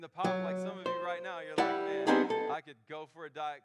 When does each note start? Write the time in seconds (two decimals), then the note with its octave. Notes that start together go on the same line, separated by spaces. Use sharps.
0.24 F#3
0.86 C5
1.58 G3 E4 D5 F#5
2.07 G3 B3 C4 D4 D#4 G#4
2.30 A4